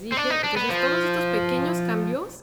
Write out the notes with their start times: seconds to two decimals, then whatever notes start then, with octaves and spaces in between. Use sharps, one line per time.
0.12 C4
0.17 D4
0.30 D#4
0.44 D4
0.56 B3
0.69 F3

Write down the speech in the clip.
dije. Entonces, todos estos pequeños cambios